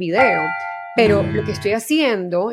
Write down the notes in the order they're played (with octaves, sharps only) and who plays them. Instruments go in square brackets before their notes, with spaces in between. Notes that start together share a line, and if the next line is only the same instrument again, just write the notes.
[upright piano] F5 F6 [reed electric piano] G5 [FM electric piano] A5 [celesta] B6 D7
[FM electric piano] F#2 D3 G#3 [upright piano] A2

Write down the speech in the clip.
video, pero lo que estoy haciendo